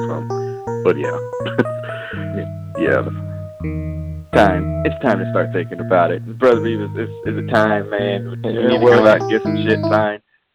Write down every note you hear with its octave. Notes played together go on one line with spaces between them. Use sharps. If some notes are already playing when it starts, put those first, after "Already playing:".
Already playing: A#2 A#4
G4
A#2 A#4
B4
B4
A#2 C#5
D#5
E5
G2 D#3
C#5
G2 D#3 D#5
E2 D#3
E2 D#3 E5
A#2
A#2
G#2 D#3 A#4
G#2 D#3
A#2
A#2 E4
G4
E4
G4
G#2 D#3 E4
D#4
E4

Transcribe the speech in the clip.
So, but yeah, yeah, Time. It's time to start thinking about it, brother. Beavis, is is it time, man? We Yeah, need to go out and get some shit signed.